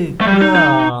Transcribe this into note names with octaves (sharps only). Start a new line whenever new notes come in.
A3
G3
D#4
D#4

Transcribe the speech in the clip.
कुरा